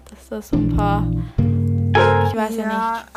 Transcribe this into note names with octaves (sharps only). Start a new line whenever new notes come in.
A#1 E3 D4
G2 C#3 A#3
A4 A#4 C5 G#5